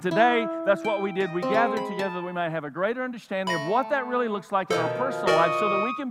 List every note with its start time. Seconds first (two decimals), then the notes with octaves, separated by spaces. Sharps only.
0.11 E4
0.84 G5
1.20 D#5
1.42 C4
1.54 G#3
1.77 B5
1.99 A5
3.47 A3 B5 A#6
4.71 B2 D#3 F3 A4
5.27 F#4 A#4 D5 D#5 C#6 D#6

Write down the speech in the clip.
today, that's what we did. We gathered together that we might have a greater understanding of what that really looks like in our personal life so that we can